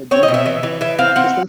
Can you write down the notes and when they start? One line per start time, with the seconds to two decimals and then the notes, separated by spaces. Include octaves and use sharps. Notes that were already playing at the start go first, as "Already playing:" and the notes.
0.11 C4 C#5
0.23 D#5
0.28 B2
0.34 E5
0.46 E3
0.63 E3
0.81 E3 E5
0.99 C4 F5
1.16 C4 F#5